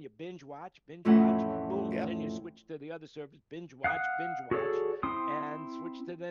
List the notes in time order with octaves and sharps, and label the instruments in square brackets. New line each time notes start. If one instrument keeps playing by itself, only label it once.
[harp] F2 A2 E3 A3 C#4 F#5
[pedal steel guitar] F5 F#5 D#6
F#4 G#4 A4 C#5 D5
C4 E4 C6 D#6